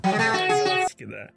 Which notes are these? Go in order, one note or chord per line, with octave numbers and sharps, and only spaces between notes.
F#3
G#3
A3
F#4
G#4
F#4